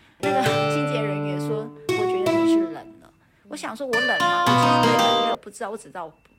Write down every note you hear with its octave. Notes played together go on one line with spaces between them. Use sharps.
G3
D3
F#4
E4
D5
F4
B2
D#4
A#3
G4